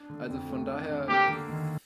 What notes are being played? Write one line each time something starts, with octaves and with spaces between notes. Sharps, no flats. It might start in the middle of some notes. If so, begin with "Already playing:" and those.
Already playing: D4
D3
F2
A3
D4
D3
A#3 G4
D3
D#2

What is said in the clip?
Also von daher, äh,